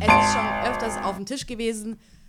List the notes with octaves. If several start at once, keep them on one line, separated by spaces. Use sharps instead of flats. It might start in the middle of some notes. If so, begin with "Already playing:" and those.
G#1 A5 C6 D7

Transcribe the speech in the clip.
Es ist schon öfters auf dem Tisch gewesen.